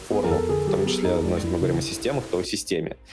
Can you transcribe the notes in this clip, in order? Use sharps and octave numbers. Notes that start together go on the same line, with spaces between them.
B3 G#4
A#4
F2 A4
D3 G#4
F#3 G4
B3 G#4
F2 D#4
D#4
G#3 D4
F2 E4
C#3 E4